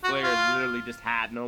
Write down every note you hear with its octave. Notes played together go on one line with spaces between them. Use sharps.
F#4
F4